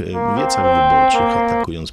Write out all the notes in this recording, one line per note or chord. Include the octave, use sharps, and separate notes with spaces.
A#3
C4
C4
A#3